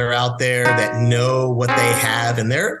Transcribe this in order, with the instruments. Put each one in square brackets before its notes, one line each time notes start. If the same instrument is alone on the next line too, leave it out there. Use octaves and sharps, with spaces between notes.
[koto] D#4 F#4
[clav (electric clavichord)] C4 C#4 G#4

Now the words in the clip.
are out there that know what they have and they're